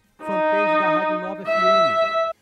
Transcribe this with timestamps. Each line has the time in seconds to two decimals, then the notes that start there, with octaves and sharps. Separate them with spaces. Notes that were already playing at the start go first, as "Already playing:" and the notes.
0.24 D#4
1.47 E5